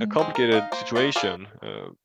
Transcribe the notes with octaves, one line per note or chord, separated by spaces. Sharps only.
G#3 C4
A#4
D#4 D#5 F5
A#3 C5
A#3 D#4 F4 D5
G#4 A4 B4 D5 F5